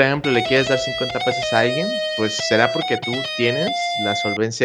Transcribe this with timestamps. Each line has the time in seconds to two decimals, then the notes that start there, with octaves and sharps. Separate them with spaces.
0.25 F#5
0.35 F#5
0.46 E5
0.57 D#5
0.67 E5
1.10 F5
1.21 F#5
1.32 F5
1.43 D#5
2.40 E5
2.82 F#5
3.04 F#5
3.14 E5
3.26 D#5
3.68 F5